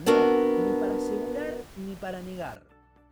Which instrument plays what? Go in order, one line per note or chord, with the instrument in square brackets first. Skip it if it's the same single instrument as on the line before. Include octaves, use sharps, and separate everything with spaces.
[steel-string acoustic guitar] B3 C4 D4 F#4 A#4